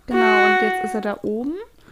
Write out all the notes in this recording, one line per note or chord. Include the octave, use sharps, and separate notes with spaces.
F#4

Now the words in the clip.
Genau, und jetzt ist er da oben